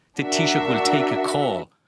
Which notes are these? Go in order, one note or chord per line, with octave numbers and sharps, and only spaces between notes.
D4 F#4 A#4 E5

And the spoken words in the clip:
the Taoiseach will take a call